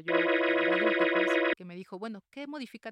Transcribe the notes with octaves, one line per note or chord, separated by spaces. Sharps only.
E4 F4 B4 C#5 D#5